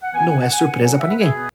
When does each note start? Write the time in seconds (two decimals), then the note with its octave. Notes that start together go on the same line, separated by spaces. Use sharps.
0.02 F#5
0.13 F#2 E3 B3 G#5
0.27 F#5
0.41 F#5
0.53 G#5
0.62 F#5
0.70 C#2 B2 F#3
0.83 G#5
0.92 F#5
1.00 E5
1.09 B4
1.20 G#4
1.29 B2 B3